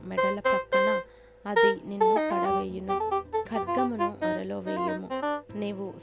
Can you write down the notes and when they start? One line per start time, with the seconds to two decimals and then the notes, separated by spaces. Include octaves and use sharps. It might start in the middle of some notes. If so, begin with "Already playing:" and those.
0.18 C5
0.45 C5
0.72 C5
1.56 A#4
2.01 A4
2.17 D#4
2.31 F4
2.45 G4
2.89 G4
3.00 A4
3.11 G4
3.34 A4
3.55 G4
3.68 F4
3.78 G4
4.00 F4
4.22 D#4
4.66 D#4
4.77 F4
4.88 D#4
5.10 C4
5.23 D4